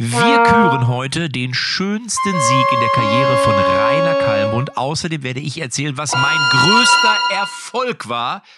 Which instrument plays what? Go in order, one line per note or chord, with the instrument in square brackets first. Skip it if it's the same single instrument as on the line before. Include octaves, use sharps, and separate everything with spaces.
[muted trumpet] A#3
[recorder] C6
[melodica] C#5
[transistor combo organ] C#4
[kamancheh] B5 F6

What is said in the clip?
Wir küren heute den schönsten Sieg in der Karriere von Rainer Kallmund. Außerdem werde ich erzählen, was mein größter Erfolg war.